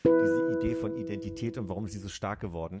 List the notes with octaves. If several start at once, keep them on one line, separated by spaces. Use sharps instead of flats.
E4 B4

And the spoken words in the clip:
diese Idee von Identität und warum ist sie so stark geworden?